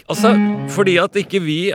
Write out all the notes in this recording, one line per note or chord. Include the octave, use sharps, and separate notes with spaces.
G#3
C#3